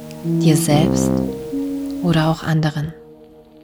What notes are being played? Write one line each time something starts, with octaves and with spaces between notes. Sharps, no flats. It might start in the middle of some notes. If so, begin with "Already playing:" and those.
E3
C2
C#4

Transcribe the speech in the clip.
dir selbst oder auch anderen.